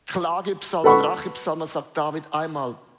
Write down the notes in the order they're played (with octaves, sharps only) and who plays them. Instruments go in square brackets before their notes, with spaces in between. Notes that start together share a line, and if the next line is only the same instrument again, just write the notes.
[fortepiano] A4 B4 F#5 B5 C#6